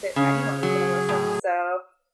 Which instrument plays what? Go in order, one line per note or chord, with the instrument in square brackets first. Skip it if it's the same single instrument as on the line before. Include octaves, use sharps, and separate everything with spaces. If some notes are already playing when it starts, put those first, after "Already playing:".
[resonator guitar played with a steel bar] C#3 [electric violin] C#5
[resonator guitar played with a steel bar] F#3 [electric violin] G#4
[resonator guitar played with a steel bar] A2